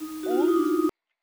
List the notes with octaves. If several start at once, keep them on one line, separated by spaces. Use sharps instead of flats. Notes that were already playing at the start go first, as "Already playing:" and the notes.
Already playing: D#4
F#4
F4
E4
D#4
D4